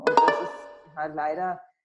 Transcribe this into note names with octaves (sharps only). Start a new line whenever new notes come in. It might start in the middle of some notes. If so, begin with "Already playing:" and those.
B4
A#5
D5